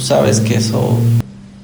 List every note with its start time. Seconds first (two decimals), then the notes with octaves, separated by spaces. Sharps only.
0.25 A2
0.90 A#2